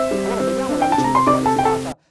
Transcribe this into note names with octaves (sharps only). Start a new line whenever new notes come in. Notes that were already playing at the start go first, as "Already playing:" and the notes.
Already playing: C4 E5 E6
G3
C4
D4
G5
A5
C3
A#5
C6
C3 D5 D6
A4 A5
C3 G5
A4 A5